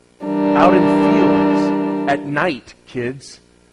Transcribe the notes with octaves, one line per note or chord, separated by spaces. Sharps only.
E3 G3 D4 A#4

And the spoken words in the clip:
out in fields at night, kids